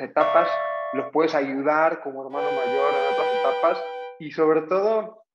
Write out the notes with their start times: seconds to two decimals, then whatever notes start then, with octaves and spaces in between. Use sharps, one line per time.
0.20 D5 E5 F5 C#6
2.34 B4 G5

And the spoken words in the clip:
etapas, los puedes ayudar como hermano mayor en otras etapas y sobre todo